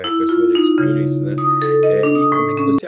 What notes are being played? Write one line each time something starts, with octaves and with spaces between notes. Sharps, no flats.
E4
F4
D#4
C#3
D#6
A4
D#5
D4
D#6
A2
C#4